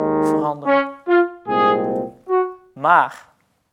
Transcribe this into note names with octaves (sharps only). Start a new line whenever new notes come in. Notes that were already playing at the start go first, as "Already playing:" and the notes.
Already playing: D#2 D#3 G#3
C#4
F4
C2 A#2 G#3 C4 G#4
F#4